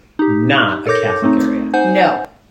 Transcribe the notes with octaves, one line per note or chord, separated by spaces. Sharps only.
D#4 G4
A4 A#4 C#5 D6 G6 A#6
A3 C4 D#4
D#4 C5 F#5 G#5 G6